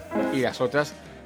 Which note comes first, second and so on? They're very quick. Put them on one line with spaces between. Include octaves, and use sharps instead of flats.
E4 G#3 C4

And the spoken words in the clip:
Y las otras